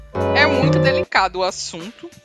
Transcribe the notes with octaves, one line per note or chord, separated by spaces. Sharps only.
F#2 G#3 C#4 B4
D#3 C5 D5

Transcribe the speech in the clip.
É muito delicado o assunto,